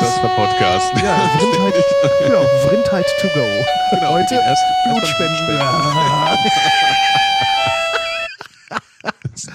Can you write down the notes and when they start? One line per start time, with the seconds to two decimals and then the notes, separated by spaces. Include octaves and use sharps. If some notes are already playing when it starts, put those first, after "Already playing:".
Already playing: F#4
1.07 A4
1.39 B4
1.72 C#5
3.02 D5
3.67 F#5
4.32 F#5
4.96 E5
5.61 C#6
5.93 B5
6.26 G5
7.56 E5